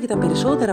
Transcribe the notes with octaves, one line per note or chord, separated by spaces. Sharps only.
D3 G3 B3
B2 F#4 A4